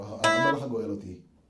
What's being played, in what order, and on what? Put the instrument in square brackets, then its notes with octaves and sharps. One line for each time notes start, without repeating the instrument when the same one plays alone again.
[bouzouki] E4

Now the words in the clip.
המלאך הגואל אותי.